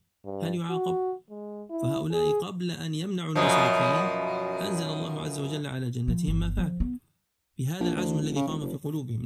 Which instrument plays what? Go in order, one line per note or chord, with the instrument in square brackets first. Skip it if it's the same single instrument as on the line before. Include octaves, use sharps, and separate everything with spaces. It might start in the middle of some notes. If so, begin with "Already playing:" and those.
[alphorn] G2
F#4
G#3
E4
G#4
[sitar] F#2 B2 F3
[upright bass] F3
G1
F3
B3
[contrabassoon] A#1
D2
F1
C#3
E1
F#1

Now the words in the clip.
هل يعاقب؟ فهؤلاء قبل أن يمنعوا المساكين أنزل الله عز وجل على جنتهم ما فعل. بهذا العزم الذي قام في قلوبهم